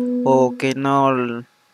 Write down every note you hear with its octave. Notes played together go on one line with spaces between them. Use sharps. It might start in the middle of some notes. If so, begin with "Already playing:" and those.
Already playing: B3